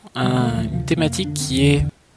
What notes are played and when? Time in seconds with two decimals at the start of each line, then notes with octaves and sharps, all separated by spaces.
0.23 D3 G3
0.36 A#3
0.40 A3
0.48 D2
0.56 F3
0.73 C3 F3
0.98 F2 A#3
1.24 D3 D4
1.41 C4
1.49 E2
1.57 D3
1.74 D3